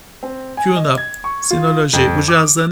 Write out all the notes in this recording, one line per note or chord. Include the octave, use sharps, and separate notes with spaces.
C4
G#5
D#5
G#6
C#6
F4
F2
D6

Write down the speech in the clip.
QNAP, Synology bu cihazların